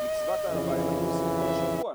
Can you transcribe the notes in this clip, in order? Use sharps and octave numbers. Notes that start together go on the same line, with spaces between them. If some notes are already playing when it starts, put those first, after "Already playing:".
Already playing: D#5
F2 C#3 E3
E5